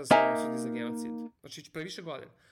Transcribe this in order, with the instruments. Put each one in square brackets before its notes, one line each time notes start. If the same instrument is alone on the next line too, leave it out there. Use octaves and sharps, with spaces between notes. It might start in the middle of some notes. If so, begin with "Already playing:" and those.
[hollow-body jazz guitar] A#3 D#4 E5 G#5